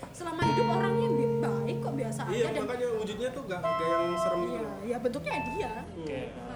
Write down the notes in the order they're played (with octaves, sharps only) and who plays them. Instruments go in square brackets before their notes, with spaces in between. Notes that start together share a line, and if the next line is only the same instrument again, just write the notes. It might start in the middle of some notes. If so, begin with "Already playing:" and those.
[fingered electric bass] C#3 A3 [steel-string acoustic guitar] A#4
[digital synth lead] E5 [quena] C6
[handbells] A5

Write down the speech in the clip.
selama hidup orangnya bi- baik kok biasa iya aja dan makanya wujudnya tuh gak, gak yang serem gitu iya loh. ya bentuknya dia kayak